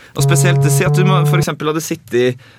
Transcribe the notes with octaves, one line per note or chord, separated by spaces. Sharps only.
C#3
D3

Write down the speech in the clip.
Og spesielt Si at du må, for hadde sittet